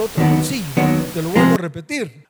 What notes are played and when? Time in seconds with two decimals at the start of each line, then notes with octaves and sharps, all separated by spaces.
0.17 D#2 D#3 F#3 B3 D4
0.77 D#2 D#3 F#3 B3 D4
1.36 C3 F3 G#3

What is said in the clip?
otro bolsillo. Y te lo vuelvo a repetir.